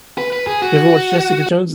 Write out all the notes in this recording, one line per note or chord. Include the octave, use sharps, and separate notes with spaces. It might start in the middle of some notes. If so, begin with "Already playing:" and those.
B4
B4
G#4
F#4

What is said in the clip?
You ever watch Jessica Jones?